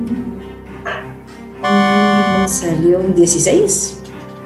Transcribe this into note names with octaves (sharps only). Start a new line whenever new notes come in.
D5 F#5 C6 C#6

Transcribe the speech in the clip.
Y me salió un 16.